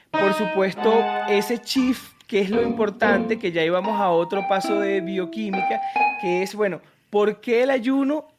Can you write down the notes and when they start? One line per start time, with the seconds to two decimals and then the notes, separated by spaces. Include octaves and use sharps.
0.14 D#4
0.76 G#3 F#5 A5
1.76 A5 D6
2.53 F#2 A#3 B3
3.02 A3 A#3 C4 F4
3.84 A#5
4.35 G5
4.64 E4
5.53 G5
5.96 G#5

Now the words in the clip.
por supuesto ese chief que es lo importante, que ya íbamos a otro paso de bioquímica, que es, bueno, ¿por qué el ayuno?